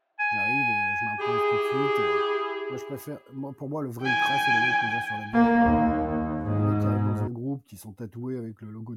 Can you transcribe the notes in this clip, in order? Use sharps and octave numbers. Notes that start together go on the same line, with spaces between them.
G#5
E4 G4 G#4
G5 G#5
A#3
D#2
G#2